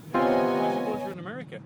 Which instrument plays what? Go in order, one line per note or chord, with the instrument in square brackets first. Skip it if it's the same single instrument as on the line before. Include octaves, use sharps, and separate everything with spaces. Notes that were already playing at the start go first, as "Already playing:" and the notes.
[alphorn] C3 [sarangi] B3 [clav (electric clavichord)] C4 F4 [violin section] C#5 D#5 G#5